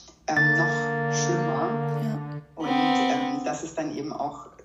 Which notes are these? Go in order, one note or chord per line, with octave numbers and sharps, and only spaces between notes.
D3 A#3 A6
B3 C4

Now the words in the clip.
ähm, noch schlimmer. Ja. Und ähm, das ist dann eben auch